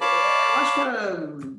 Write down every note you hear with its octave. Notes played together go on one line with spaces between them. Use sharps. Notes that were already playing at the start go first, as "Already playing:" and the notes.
C#5 F5 A5 B5 D6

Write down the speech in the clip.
É, eu acho que era,